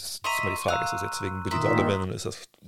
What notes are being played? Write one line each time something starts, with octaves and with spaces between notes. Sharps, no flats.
D#5 E5 A#5 C6 C#6 D#7
F5 A#5 E6 F#6
A#2 D#3 E5 A#5 C6 D#6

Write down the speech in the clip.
Das ist mal die Frage, ist das jetzt wegen Billy Donovan und ist das